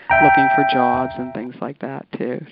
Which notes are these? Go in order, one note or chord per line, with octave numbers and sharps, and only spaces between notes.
E5 G5 A#5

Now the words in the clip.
looking for jobs and things like that too.